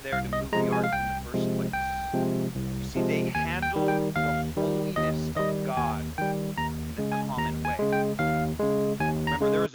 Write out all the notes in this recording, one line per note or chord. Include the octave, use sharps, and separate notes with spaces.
C2 F5
D#5
C3 F3 G#3 A#5
G#5
F5
C2 G5
C3 F3 G#3
C2 G5
C3 F3 G#3
C2
C3 F3 G#3
D#2 G#5
G5
D#3 G3
G5
D#2 F5
D#3 G3
D#2 D#5
D#3 G3 D#5
D#2 G#5
D#3 G3 G5
D#2 A#5
C#3 G#3
G#5
D#2 A#5
G#5
C#3 G#3
G5
D#2 F5
C#3 G#3
D#2 G#5
A#5
C#3 G#3